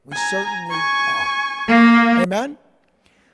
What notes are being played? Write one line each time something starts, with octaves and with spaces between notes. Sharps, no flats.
G#5 A#5
G#5 C#6
A#3